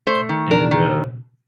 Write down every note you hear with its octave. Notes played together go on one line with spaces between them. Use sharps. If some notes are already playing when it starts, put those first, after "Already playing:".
A3 C5
D#3
D4 A#4
D#3